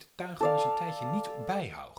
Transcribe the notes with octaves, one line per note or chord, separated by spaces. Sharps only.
A4 D5 F5